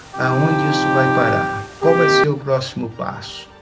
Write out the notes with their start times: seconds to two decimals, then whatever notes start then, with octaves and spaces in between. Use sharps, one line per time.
0.15 C3 F3 D#4 G4
1.84 C3 D#3 A#3 G4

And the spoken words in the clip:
aonde isso vai parar? Qual vai ser o próximo passo?